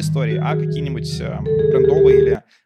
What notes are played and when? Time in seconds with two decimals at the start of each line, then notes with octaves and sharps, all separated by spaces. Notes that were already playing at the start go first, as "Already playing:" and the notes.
Already playing: G#2 D#3 G3
0.30 G#2 D#3 F#3 F#4
0.49 G#4
0.69 E2 C3 E3
1.07 D#2 C#3 F#3
1.46 G#2 D#3 G#3 A4
1.59 G#4
1.72 G4
1.84 D2 D3 F#3 G#4
1.97 G4
2.11 G#4